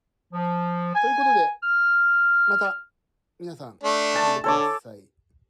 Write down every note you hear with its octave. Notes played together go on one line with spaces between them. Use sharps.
F3
G#5
F6
A3 D4
A5
D3 A4 C#5 D6